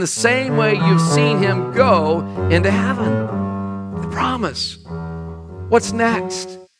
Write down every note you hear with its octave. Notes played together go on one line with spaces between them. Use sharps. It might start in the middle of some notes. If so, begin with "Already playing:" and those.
A2
D3
E3
D3
B2
G2
F#2
G2
A2
G2
E2
E2
F#2
G2
F#3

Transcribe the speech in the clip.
the same way you've seen him go into heaven. The promise. What's next?